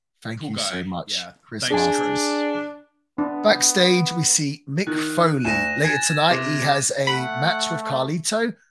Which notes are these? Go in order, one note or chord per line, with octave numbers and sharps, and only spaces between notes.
D4 G#4 G#5
B3 D4
D#3 F#6
D2 A#6 D#7 E7
G#5 G#6 A6
C3 D6
A3 F#5 B5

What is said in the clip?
thank cool you guy. so much, yeah. Chris Thanks, Masters. Chris. Backstage, we see Mick Foley. Later tonight, he has a match with Carlito